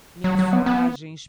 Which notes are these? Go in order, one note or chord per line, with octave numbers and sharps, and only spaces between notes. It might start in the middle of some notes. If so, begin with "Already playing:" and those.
F#3
F#3
B3
B3